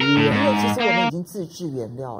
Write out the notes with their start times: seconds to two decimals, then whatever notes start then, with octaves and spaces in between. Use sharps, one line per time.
0.01 A#4
0.17 A2
0.31 G#2
0.80 A#3